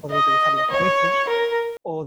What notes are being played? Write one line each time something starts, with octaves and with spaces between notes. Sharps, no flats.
D#5
C#5
A#4